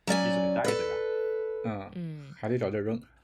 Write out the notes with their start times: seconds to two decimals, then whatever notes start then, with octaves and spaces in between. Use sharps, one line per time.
0.07 F#3 C#4 D5 G#5
0.64 A4 B4